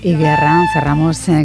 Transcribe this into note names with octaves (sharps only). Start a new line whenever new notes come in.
A5